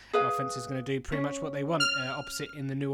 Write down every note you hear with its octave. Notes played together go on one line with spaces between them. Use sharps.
G#4 B4 F5
C#4
F6